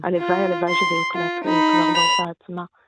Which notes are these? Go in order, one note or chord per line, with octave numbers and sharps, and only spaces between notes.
F4
C6
F4
D#4 B5
B5 F7